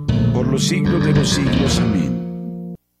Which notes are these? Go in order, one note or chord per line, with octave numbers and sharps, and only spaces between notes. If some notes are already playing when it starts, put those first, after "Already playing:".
Already playing: D3
A#1 A#2 A3
F#3
D3
G3
D3
E2 D3
F2 G3
F#1 F#2 F3
F2 F3
F#1 F#2 A#3
A#1 A#2
E2 E3 A#3
F3 F#3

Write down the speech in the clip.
por los siglos de los siglos. Amén.